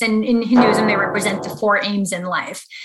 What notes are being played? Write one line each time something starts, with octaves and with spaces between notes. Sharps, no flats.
F#2 B2 D3 E3 F3 B3